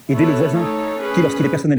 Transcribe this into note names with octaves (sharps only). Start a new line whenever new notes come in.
B3 E4 A4 C#5
A3 D#4 A4 C#5
C#4 G#4 B4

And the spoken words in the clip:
aider le voisin qui, lorsqu'il est personnel